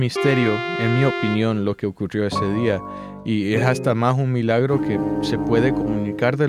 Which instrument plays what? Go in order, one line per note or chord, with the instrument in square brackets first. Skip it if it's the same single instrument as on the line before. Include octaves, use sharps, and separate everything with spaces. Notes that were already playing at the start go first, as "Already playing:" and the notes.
[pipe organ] F4 [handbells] G4
[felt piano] G1 C#6
C3 F#3 G#4 D#7
[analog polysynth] G1 D4 G5 [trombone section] D2 G#2 [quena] D#4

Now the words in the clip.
misterio, en mi opinión, lo que ocurrió ese día. Y es hasta más un milagro que se puede comunicar de